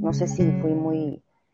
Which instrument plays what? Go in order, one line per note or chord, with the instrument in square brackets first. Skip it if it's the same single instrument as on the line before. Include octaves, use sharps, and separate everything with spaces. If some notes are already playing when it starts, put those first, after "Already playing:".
Already playing: [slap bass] G#3
C#3
C#3 F#3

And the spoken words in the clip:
No sé si fui muy